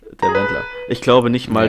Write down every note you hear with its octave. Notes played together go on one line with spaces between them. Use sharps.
A#5
G#4
B4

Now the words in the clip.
Der Wendler. Ich glaube nicht mal, Ja.